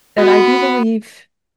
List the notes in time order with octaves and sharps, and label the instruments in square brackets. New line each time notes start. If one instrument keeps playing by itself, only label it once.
[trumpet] B3 [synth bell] F#4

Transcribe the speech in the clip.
And I do believe